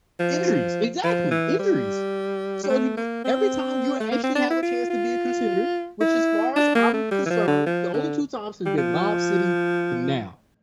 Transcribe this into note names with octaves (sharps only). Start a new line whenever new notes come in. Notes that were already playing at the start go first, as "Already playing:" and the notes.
F3
F3
E3
G3
G3
A3
A#3
C4
A3
A#3
C4
D4
E4
F4
F4
E4
D4
A#3
A3
G3
E3
F3
D3
F3
D3
G3
F3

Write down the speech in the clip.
Injuries, exactly. Injuries. So every time you actually have a chance to be a contender, which as far as I'm concerned, the only two times has been Lob City and now.